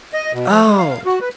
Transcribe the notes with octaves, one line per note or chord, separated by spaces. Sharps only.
D#5
B2
F3
G#3
F5
F5
F#4
B4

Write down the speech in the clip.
Oh!